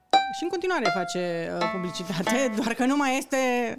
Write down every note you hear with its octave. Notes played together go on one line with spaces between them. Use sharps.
G5
F5
A3
A3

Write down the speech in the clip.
Și în continuare face uh, publicitate, doar că nu mai este